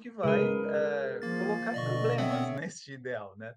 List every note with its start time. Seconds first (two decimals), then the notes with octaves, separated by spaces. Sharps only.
0.23 C#3 G#3 G#4 A#4 B4
1.22 F3 A#3 A6
1.74 B2 D3 D5 D#5 C#6
2.18 B3 C4 C#5 E5 F#5